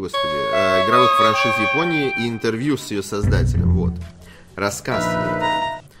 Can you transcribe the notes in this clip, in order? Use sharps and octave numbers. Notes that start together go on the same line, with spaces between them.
C#5
E5
D#6
G5
F#1 B1
E1 F2
A#1 D#4 B4 E5 F5
A#5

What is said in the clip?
господи, э, игровых франшиз Японии и интервью с ее создателем. Вот. Рассказ и интервью.